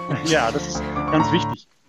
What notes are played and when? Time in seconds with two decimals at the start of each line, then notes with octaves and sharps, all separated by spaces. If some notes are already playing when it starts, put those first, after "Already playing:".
Already playing: F3 C#6
0.08 D3
0.31 D2
0.53 F3
0.75 D2
0.96 D3 D6
1.08 C#6
1.20 A2 A#5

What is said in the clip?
Ja, das ist ganz wichtig.